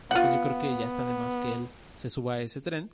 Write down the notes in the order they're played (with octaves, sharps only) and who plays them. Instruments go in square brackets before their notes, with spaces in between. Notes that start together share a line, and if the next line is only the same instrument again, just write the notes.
[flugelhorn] B3 [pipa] F4 F#5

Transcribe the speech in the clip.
Entonces yo creo que ya está de más que él se suba a ese tren